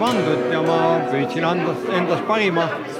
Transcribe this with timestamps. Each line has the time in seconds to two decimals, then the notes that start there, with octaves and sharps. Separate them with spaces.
0.07 F#2 B2 A#4 D#5
0.66 F#4 E5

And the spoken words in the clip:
pandud ja ma püüdsin anda endast parima.